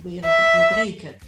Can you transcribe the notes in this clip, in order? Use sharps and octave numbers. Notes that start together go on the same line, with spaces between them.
E5